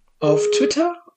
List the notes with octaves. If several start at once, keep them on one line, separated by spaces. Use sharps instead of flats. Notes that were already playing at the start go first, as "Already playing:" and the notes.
A#4
G#4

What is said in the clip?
Auf Twitter